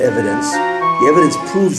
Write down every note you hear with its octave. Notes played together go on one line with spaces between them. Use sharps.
D4
F3 F#4 F5 G5 A#5
E3 C#6
C#4 F4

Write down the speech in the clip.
evidence. The evidence proves